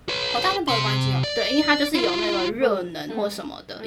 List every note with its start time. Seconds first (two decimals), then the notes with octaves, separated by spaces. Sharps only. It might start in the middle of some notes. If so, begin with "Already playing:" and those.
0.09 B4 C#5
0.68 C3 C6
1.24 D5
1.95 E4 F4